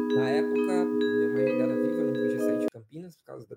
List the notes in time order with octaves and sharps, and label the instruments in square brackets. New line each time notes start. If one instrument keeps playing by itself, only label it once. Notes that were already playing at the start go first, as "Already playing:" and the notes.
Already playing: [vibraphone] B3 D#4 G#4
G#4
B3 D#4 G#4
G#4
C5
B3 D#4 B4
G#4
G#4
G#4
B3 D#4 D#5